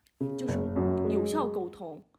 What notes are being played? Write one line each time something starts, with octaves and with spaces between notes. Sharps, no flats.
C#3
F#1
F#2
G#3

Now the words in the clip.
就是有效沟通，